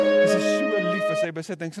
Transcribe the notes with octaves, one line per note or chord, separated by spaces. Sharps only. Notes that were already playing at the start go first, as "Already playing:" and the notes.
Already playing: G#3 D#4 C#5
D#5